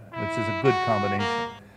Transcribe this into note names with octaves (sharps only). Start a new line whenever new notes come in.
E4
F#4
A#3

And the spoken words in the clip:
which is a good combination.